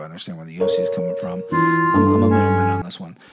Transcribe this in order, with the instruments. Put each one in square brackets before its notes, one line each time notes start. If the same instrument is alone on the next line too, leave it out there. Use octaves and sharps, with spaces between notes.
[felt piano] A#4 C#5
[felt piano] E3 [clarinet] F4
[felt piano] G2 A4
[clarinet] C#4